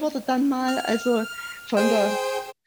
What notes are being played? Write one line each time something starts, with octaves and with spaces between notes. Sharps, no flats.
F6
G#4 C5 G5